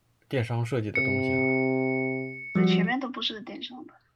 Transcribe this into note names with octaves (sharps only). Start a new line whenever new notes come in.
C3 C#7
F3 G3 F#4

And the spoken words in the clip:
电商设计的东西啊，对，前面都不是电商的，